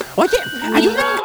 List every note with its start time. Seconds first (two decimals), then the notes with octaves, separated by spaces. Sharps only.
0.24 F#6 G6
0.43 F#7
0.62 A3 A#5
0.96 B3 C#5 F6 G6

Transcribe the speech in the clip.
Oye, hay una.